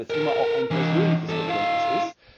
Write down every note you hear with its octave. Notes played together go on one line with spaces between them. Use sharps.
A4 A#4
E3 D4
G3 A4
E4 F5